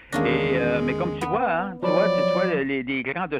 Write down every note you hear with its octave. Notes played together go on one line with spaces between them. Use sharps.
E2 D#3 G#3 A#3 C#4 D4 A#6
B3
F3 F#3 C#5 D5 B5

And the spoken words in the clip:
Et euh, mais comme tu vois, hein, tu vois, tu, vois les, les, grands de